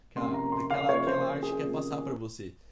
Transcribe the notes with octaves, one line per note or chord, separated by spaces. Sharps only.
C3 F3 A#3 C#4 F4 C6
A#5
C6
F5
C3 F3 A#3 C#4 F4 C#5
C5
G#4
C3 F3 A#3 C#4 F4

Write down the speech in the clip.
Que a, aquela, aquela arte quer passar pra você,